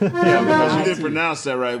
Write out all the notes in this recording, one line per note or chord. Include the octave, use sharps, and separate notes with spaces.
F4
F4
A#3
D#4
D#3